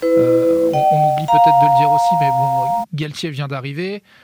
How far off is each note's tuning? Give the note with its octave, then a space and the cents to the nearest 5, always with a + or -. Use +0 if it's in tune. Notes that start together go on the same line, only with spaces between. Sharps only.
E4 +0 B4 +35
D#5 -35 G5 -45
F5 +10 A#5 +0